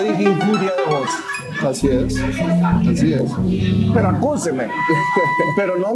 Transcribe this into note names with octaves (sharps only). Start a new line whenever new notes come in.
D#4
G4
F#5
E6
G4
C#6
B5
D#7
D1 G3 C4
F3
D#2 A#2 F3 A3
C3 A#3 B3
G1 A#2 F#3 A#3
D#2 G#2 C#3 F#3
B5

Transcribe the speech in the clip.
dije injuria de voz. Así es, así es. Pero acúseme. Pero no